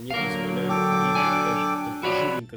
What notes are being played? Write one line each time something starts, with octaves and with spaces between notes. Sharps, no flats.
A#2 D3 F#3 A#4 F5
A4 G5 D6
D4 D5 G#5
F3 F#4 C#5 D5 B5